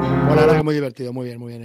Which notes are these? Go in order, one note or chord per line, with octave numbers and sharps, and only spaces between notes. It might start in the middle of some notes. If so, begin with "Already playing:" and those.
Already playing: C#2 C3 F3
C#3
D#3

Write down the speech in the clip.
Pues la verdad que muy divertido, muy bien, muy bien.